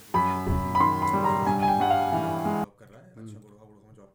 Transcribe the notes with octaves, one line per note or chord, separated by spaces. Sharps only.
F#2 B5
F#2
B5
D#3 C6
B5
G3
A#5
G2 G#5
G#5
G5
G2 F#5
F5
E3
G#3